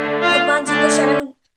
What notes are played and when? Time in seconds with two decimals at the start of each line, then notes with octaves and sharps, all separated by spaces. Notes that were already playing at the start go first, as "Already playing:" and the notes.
Already playing: D3 A3 D4
0.23 F4
0.67 D3 A3 C#4 D4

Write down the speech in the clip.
भगवान जी को शरण